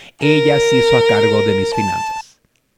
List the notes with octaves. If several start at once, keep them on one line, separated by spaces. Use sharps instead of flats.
A#4
A5